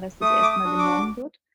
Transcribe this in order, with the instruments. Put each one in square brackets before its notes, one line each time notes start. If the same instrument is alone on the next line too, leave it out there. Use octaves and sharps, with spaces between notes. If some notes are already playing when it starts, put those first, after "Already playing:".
[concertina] A3 D#6
D6
D#6
D4 F#4
D6